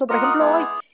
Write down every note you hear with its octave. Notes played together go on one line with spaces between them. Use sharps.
F4 A#4 D#5 F#5 D6
D#6
G#3 B3 E4